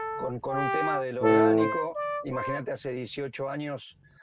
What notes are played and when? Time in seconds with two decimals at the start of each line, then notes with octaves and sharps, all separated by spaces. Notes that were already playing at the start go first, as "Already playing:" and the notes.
Already playing: A4
0.49 G4
1.21 A2 A4
1.58 C5
1.95 D5
2.32 C5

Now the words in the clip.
con, un tema del orgánico, imagínate hace 18 años